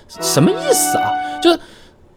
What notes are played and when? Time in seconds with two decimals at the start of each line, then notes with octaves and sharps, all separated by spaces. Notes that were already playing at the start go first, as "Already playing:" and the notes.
0.14 E3 F#4 E5 A#5
0.60 D4 F#5